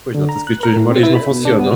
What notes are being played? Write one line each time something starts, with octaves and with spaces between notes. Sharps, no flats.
D3
A#5
F#6
A#4
A2
C4
E4
B5
B2
D4
B3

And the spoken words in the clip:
Pois, nota-se que as tuas memórias não funcionam.